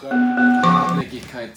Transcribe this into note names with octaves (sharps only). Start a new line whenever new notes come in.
B3
B3
F3 D6